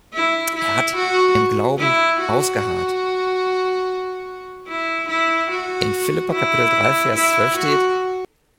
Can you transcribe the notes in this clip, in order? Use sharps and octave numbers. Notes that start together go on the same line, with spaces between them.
E4
E4
F#4
E4
F#4
E4
E4
F#4
E4
E4
F#4